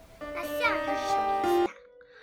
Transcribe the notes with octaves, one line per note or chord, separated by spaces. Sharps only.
D4
D4
D#4
G4
G4
F4